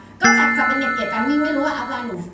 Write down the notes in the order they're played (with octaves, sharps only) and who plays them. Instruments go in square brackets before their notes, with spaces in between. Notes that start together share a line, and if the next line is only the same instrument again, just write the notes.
[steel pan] A#3 [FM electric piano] E6 F#6 [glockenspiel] A6 C7